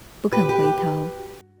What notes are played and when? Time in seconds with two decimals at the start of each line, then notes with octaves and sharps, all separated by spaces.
0.32 G4 B4
0.49 G4 B4